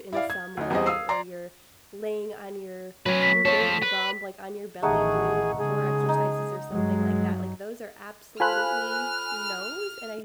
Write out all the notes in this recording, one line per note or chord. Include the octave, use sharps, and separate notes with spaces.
E4 D5 F5
G#6
D2 D#4
E2 G3 C4 G#4 D#5
F5 D#6 E6 C7
D5 A#5 C6 C7
F#3 C#4 B4
B6
F3 A4 C5 C#5
B4
A1 D#3 A3 D#4 G#4 F#5
C#3 G#3 G#4
D#4 G#5
G2 F#3 G#3
F4 A4 C5 G#5 B5 F6 F#6